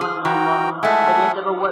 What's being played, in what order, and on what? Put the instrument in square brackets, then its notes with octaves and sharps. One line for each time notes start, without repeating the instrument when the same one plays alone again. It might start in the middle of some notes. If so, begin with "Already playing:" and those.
[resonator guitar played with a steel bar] G#4
[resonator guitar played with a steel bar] E3 [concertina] F#4 G5 A#5
[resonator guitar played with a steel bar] G#3 A3 [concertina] E5 F#5 G#5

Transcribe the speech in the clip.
رحمه الله فليتبوأ